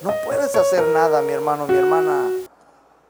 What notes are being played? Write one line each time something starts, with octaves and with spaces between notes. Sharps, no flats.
D#5
C#5
C#5
A#4
F#4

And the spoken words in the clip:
No puedes hacer nada, mi hermano, mi hermana.